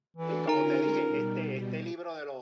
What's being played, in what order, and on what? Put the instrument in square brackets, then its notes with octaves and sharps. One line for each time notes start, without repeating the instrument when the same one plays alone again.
[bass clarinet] E3 [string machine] D4 F#4 A4
[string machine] D3 C#4 F4 [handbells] D#4 A#5 [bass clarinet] A#4
[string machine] B2 G3